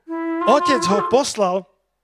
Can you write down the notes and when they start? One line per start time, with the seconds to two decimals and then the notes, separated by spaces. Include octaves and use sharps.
0.08 E4
0.41 F4
0.58 F4
0.75 E4
0.83 F4
0.91 A4
0.99 F4